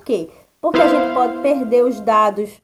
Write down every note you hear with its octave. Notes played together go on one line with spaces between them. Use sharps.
B3 E4 C5 F5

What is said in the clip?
quê? Porque a gente pode perder os dados